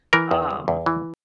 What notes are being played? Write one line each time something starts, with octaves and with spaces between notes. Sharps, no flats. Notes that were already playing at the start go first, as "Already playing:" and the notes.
E3 A#4
E2
G3
E2
E3